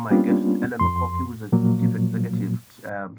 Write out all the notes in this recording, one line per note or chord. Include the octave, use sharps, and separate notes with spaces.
G3 A#3 B3 C#4 D4 F4
F2 C6
A#2 F3 F#3 A#3